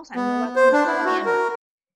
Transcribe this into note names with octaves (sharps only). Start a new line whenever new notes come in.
B3
C5
D4
E4
F#4
A#4